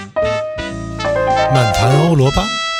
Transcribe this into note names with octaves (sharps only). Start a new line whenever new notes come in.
D#5
D5
C5
G5
D#5
G5
G5
F5
G4
F4